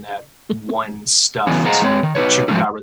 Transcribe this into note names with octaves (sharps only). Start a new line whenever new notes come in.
E3 F#3 B3 C#4
G#4 C5 D#5 F5 F#5 A#5
G#3 C4 C#5
D#3
D#4 B4 C#5
F3 F#3 G#3 A3 C#4 E4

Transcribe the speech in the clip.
that one stuffed chupacabra?